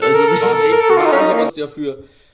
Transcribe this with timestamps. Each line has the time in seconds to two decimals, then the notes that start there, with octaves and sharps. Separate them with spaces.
0.02 A4
0.15 A#4
0.28 A4
0.41 A#4
0.53 A4
0.72 A#4
0.80 A4
0.90 F#4
0.98 F4
1.05 D#4
1.12 C#4
1.20 D#4
1.32 A#3